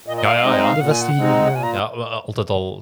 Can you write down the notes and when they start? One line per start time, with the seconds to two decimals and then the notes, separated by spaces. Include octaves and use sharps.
0.06 A#2 D#5
0.17 D#5
0.25 F5
0.36 F5
0.43 G#3 C4 D#4 D#5
0.62 F5
0.80 A#2 F#5
0.91 G#5
1.01 F#5
1.19 G#3 C4 D#4
1.55 A#2 G#5
1.63 A#5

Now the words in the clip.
Ja, ja, ja. de vestiging. Ja, Ja, altijd al...